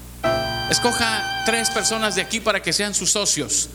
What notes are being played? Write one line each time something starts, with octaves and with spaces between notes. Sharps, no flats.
C#2 A#2 E5 G5 G6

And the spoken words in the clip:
Escoja tres personas de aquí para que sean sus socios.